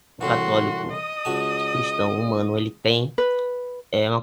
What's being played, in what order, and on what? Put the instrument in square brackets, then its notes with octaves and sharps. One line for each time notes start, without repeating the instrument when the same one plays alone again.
[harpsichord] C2 A2 E3 [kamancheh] F#4 C6
[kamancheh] D#5 D#6
[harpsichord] C#2 F#4 A5
[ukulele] B4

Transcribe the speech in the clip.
católico cristão humano ele tem, é uma